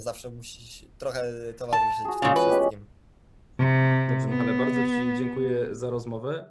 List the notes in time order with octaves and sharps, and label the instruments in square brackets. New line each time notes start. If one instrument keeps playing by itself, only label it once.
[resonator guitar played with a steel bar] A5
[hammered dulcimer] F#4 G#4
[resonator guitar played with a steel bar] A#2 C#3 [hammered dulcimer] F3 G#3 C#4
[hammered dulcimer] E3 [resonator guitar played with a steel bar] B4
[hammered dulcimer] B2 G#3 G4
[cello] C3
B3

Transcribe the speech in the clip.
zawsze musi trochę towarzyszyć w tym wszystkim. Dobrze, Michale, bardzo Ci dziękuję za rozmowę.